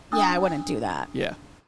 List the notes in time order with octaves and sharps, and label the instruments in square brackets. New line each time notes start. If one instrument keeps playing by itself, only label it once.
[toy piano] C#4 D4 E4 D#6 E6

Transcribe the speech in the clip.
Yeah, I wouldn't do that. Yeah.